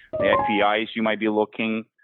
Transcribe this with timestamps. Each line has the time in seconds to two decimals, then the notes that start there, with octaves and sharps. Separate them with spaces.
0.13 D#5
0.20 D5
0.26 C#5
0.33 C6
0.39 G#5